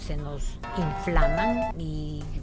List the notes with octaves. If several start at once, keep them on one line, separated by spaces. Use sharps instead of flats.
A#2
G3
E5
A5